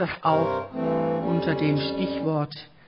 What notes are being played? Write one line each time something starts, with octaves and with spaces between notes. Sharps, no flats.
G2 C3 A#4 C5 C#5
G2 E3 A3 C4
F2 G3 C#4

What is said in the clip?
das auch unter dem Stichwort